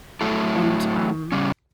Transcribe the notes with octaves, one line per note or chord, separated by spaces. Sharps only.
F#3 A3 E4 A4
C#3 G3 C#4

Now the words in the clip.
Und ähm,